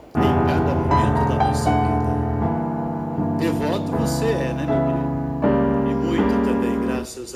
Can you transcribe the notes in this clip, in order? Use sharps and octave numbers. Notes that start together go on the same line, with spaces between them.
F#1 E2 B2 G3
E1 D2 D3 B5
A#5
G5
E1 D2 D3 F#5
G1 G2 E3 A#3
G1 G2 E3 A#3
C#2 C#3 E3 B3
C#2 C#3 E3 B3 E5
C#2 C#3 G3 A#3 D5
C#2 C#3 G3 A#3